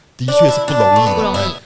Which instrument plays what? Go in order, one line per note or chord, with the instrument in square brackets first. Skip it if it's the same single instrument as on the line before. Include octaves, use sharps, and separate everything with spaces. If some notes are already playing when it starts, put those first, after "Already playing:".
[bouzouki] D4
E4
D4
A3
B3
E4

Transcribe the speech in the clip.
的确是不容易的，不容易。